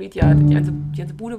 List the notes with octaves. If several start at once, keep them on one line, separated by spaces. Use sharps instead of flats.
D3